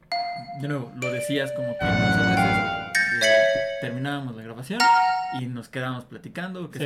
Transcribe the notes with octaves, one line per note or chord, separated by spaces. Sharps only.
F5
D5 D7
A1 F#2 F#5
F5 G5
G6 A6 A#6 C#7
C#5 E5 G#6 B6 C#7 F#7
F#5 A#5 F6 A#6